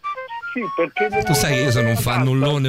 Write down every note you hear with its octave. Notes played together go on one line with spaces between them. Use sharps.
D6
C5
A#5
F6
C#6
F#5
G5
F#5
D5
D5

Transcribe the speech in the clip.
Sì, perché Tu sai che io sono un fannullone,